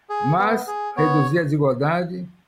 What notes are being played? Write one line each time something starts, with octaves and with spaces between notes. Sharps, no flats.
G#4
B3
G#4
B3 C#5